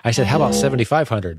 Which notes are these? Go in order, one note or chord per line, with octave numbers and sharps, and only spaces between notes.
G3
C#2
C#2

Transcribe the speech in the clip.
I said, how about 7,500?